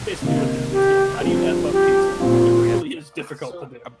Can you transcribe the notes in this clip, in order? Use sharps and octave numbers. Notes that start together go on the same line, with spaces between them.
C3 D#3 A#3
G4
G2 F3 C4 F4 G#4
G4
A#2 G3 C4 F4